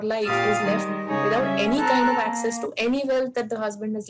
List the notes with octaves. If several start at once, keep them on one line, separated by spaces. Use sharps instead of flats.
A#2 G4 F5 D#6 A6
D#3 G3 G#3
C#3 G#3 D#4 G#4 C#5
G3 C#4 E5
C4 A4 A#5 F#6
A#3